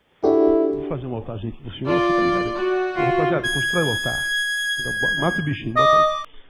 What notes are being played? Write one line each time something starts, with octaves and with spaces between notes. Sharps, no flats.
D4 E4 F#4 G4 A4
F4 D5
F#4
F4
G#6
D#5 D6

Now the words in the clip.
vou fazer um altarzinho aqui para o senhor, fica ligado aí. Ô rapaziada, constrói o altar. Mata o bichinho, bota aí.